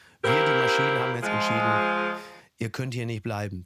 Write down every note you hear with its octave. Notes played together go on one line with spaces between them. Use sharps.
A#3 C4 E4 G4 A#4
F3 G#3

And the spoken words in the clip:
Wir, die Maschinen, haben jetzt entschieden, ihr könnt hier nicht bleiben.